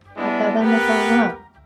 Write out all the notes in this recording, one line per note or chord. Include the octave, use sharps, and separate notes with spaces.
G3 G#3 B3 D4 E4
B3 G4 A#4 B4 F#5